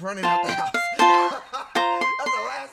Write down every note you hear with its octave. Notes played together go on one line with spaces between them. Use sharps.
F4 C5 A5
G5
F5
F4 C5 A5
F4 C5 A#5
C6
C6